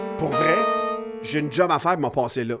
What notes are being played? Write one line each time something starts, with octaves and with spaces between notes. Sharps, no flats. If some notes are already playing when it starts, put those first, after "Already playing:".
Already playing: G3 A3 A#3
A#3 D#5
A3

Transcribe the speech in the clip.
pour vrai, j'ai une job à faire, m'a passé là.